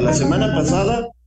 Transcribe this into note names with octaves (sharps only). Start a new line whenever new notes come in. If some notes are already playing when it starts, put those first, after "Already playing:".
Already playing: D#2 C#3 F3
D#4
C#4
C4
C#4
C4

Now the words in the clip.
La semana pasada